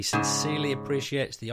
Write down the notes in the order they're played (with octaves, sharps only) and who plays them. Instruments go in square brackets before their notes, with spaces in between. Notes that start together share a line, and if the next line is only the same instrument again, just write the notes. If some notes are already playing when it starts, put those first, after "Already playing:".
[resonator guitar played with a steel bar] G#2 C#3